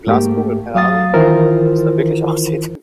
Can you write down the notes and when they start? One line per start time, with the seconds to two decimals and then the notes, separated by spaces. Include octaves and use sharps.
0.07 G#2 A3 A#3 G4
0.75 F#3 F5 D#6 A6
1.13 D#3 E3 E4 F4 A#4 C5